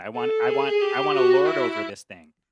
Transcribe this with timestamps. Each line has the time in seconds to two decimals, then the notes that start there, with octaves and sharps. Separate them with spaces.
0.16 A4
0.48 G#4
0.81 G4
1.15 F#4
1.47 E4